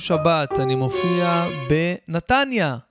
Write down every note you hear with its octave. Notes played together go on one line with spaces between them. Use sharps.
D#5 D#6
G4
F4 F#4 C#5